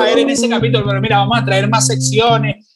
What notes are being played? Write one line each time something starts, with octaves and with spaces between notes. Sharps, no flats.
C#4
A#3
C3
C3
C3
C3
C#3